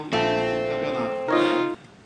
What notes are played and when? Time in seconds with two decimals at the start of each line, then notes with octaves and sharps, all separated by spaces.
0.13 A#1 F3 A3 C4 A4
1.28 D#4 F4 A#4 C#5 D#5